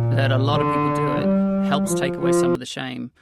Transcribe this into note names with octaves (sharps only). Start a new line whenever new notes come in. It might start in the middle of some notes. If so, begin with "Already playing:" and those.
Already playing: A#2
D3
G3
F3
F3